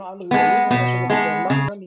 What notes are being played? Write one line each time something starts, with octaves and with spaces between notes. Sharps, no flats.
G#3 B3
B2 B3
G#3 B3
C#3